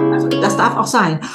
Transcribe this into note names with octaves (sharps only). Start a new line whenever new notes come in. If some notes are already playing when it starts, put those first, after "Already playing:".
Already playing: C#3 G#3 B3 E4 G4
C#4